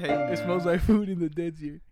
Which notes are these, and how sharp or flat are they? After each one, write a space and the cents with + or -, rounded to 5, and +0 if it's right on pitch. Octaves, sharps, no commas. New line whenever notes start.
D4 +0 D5 -35 F5 +0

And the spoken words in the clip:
hey, It smells like food in the dead's here.